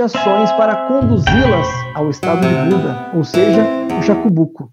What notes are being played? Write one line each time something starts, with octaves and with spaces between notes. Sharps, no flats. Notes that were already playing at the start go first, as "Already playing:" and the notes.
C4 E5 G#5
F2 G#2 C3
A1 F2 C#3 A3 G5
B2 C5 B5 C#6
F#3
C3
B3
E3
C4
E2